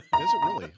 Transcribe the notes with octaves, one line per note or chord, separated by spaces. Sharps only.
A#5
A#5